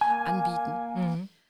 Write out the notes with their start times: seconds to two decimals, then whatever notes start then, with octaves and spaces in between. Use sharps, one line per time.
0.01 A#3 G#5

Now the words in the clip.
anbieten. Mhm.